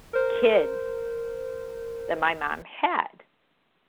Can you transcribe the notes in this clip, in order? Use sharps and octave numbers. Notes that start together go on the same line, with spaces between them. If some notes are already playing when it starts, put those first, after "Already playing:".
A#4 C5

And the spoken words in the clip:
kids that my mom had.